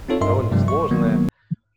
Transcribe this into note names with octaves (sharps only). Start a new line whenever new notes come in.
C4 D#4 F4 A4 C#5
G2 A#4 D#5 E5 C6
A2
G2 C3 F3 G3 A3
C#6
D#3 F#3 A#3 B3